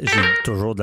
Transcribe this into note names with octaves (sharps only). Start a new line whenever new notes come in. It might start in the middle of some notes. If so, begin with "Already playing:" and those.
G4
A4
C4
A#4